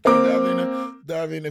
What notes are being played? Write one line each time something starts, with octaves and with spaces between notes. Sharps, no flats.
A#3 C4 A#4 D6